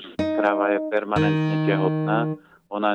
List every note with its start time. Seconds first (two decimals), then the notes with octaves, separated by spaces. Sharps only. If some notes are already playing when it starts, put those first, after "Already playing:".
0.19 D#4
1.16 D#3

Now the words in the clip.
že krava je permanentne tehotná ona